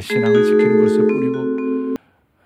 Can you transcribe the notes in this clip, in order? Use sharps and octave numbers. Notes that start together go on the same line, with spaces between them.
A3 G#4
G#4
D#4 F#4
A3 A4
D#4 F#4
C4
F#4
C4